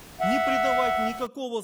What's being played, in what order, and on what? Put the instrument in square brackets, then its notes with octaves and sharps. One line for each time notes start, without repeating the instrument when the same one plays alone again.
[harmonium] E5 F#5